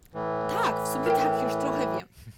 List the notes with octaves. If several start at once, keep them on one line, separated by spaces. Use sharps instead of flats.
A2 E3
A#4 G5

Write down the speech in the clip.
tak, w sumie tak, już trochę wiem.